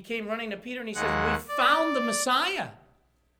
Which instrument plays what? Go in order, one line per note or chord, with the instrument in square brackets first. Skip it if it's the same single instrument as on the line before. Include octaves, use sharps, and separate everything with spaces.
[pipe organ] D#2 G#3 F#5
D5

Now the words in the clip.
came running to Peter and he says, We've found the Messiah.